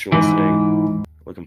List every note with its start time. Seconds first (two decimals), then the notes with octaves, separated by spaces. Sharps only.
0.12 G#2 E3